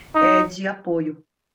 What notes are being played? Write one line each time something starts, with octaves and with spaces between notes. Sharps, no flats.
D#4